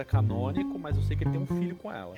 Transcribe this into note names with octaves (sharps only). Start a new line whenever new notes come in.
G#2
G2
C#4
G1
C#3
F3